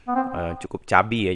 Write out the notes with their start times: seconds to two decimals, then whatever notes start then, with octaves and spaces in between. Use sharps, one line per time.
0.08 B3
0.16 C4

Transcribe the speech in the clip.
uh, cukup cabi ya.